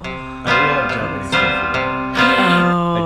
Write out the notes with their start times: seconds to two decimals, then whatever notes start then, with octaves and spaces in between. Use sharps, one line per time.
0.04 C3
0.47 G3 B3 F4 C5
0.89 C3
1.32 G3 B3 F4 C5
1.74 C3
2.15 G3 B3 F4 C5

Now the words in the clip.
I love Japanese tofu. Oh.